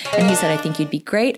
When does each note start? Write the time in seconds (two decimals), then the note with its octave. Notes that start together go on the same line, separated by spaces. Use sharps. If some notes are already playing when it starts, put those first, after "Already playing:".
0.05 C#4
0.13 G#3
0.21 A#3
0.28 D4